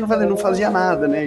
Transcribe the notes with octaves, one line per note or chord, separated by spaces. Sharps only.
G3
F3
G#3
A#3
A#3
G#3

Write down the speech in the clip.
não fazia nada, né?